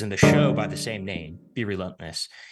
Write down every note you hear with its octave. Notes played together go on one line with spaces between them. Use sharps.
D3 F#3 G#3 G#4 A#4 D5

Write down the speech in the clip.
And the show by the same name, Be Relentless,